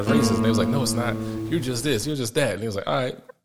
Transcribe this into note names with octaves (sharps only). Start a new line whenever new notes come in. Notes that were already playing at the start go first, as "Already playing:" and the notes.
A2 A#3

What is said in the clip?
is racist." And they was like, "No, it's not. You're just this. You're just that." And he was like, "All right,